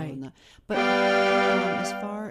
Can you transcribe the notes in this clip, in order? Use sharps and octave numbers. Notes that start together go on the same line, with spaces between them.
G3 B3 B4 D5 F5 G5